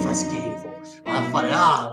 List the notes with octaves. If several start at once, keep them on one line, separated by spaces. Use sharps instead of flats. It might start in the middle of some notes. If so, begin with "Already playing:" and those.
Already playing: F2 D3 F#3 B3 D#4
B2 F#3 A#3 E4
D#4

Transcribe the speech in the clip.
fa schifo, va a fare, ah,